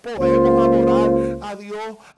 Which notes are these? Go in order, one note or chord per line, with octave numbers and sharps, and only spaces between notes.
C#2 A#3 F4 C5